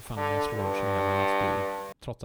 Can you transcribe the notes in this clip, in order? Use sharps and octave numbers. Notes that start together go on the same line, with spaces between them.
D3
G2